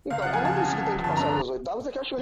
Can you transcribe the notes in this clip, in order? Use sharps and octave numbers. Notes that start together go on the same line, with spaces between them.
C#2 F5
F3 F#5
G#5
C#3 A5
C#2 G#5
C#2
F3
G1 A5
D3 A#5